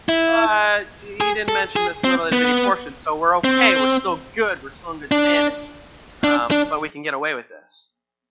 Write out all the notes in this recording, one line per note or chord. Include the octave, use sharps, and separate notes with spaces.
E4
G#4
A4
G#4
C4
B3
C4
D4
D4
D4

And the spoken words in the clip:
but he didn't mention this little itty bitty portion, so we're okay, we're still good, we're still in good standing, um, but we can get away with this.